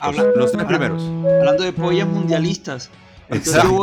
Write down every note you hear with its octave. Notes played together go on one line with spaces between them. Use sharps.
G#3 B4
A3
G#3
E3
C#5
E3
E5